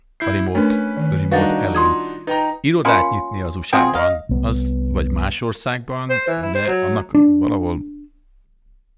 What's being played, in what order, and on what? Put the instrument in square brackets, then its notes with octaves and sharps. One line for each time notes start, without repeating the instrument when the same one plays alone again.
[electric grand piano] E4 G6 C7
[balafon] A3 D4 A#4 [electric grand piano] C#4 B4
[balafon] D#3
[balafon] G3 [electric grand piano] D4 D#4 F#4 [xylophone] B4 F5 A6
[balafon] F4 [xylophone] C6 D#6 G#6
[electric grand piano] D#4 G5 A#5 [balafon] B4
[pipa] A#3 C#4 F4 B5
C4 F4 F#4 G#4
D#5 F5
[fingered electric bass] C2 B3
[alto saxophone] C5
E3
E4
C5
F#3
[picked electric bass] D4